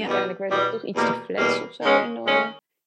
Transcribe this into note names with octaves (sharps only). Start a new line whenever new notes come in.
E2 B2 G3
E2 B2 G3
E2 B2 G3 A#3
E2 B2 G3 A#3
D#3 G#3 C#4
D#3 G#3 C#4